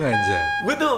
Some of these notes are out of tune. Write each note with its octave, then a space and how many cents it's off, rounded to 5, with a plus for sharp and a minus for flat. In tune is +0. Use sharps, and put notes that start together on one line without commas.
G#5 -30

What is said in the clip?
aja. gue tuh